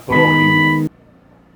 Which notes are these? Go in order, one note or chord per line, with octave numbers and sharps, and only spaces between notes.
D#3 G#3 B3 B5